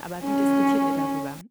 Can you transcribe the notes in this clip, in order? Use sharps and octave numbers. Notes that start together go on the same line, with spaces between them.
C#4